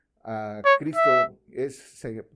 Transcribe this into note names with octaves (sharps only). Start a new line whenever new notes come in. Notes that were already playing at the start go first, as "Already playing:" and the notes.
C#5
E5